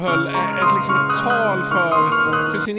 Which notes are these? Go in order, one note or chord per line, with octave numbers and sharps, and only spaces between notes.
C#3 C#6 F6
G#3 A#5 C#6
F6
C#3 C6 D#6
C#3 C#6 F6
D#6 F#6
G#3
D#6 F#6
C#3
D#3 C#6 F6
C6 D#6
A#3
C#6 F6
D#3
D#6 F#6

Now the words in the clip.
höll eh, ett, liksom ett tal för, för sin